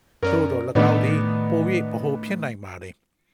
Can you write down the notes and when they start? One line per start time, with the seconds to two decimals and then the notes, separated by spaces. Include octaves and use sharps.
0.23 F#2 C#4 A#4 D5
0.75 A2 D#3 A3 B3 D4 D#4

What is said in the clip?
သို့တော်၎င်းသည်ပို၍ဗဟိုဖြစ်နိုင်ပါတယ်